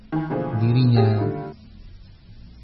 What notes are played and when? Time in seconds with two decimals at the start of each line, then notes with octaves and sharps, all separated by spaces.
0.12 D#3 E3
0.30 B2 D3 E3 F3 A#3 G#4
0.95 F4 G4 G#4
1.17 D3 D#3 G3 A3 F4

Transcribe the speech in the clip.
dirinya